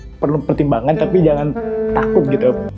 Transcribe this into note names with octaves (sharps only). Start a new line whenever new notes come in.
A3
G3
A3
A3
A#3
A3
G3
A3
G3